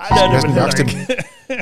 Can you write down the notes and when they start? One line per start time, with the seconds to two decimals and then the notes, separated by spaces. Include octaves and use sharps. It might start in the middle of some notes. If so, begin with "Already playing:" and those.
0.11 A1 F#5 A#5 B5
0.31 G#2 B2
0.55 C#3 F3 F#3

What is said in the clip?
Ej, det er det vel ikke.